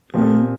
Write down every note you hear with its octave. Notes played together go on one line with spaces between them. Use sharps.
A#2 F3 C4 G4